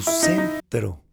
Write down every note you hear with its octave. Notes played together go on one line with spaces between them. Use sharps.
E4
D#4
D#4